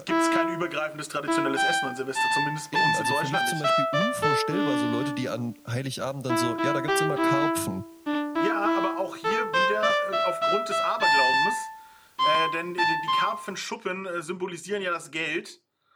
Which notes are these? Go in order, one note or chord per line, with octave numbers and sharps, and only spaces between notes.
E4
E4
G5
A5
A5
A5
G5
E5
D5
A4
D4
E4
E4
G4
E4
D4
E4
E4
A4
C5
D5
E5
E5
E5
A5
C6
A5
C6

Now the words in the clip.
gibt es kein übergreifendes traditionelles Essen an Silvester, zumindest bei Eben, uns also in für mich Deutschland zum. Beispiel unvorstellbar, so Leute, die an Heiligabend dann so, ja, da gibt's immer Karpfen. Ja, aber auch hier wieder äh, aufgrund des Aberglaubens, äh, denn die, die Karpfenschuppen äh, symbolisieren ja das Geld.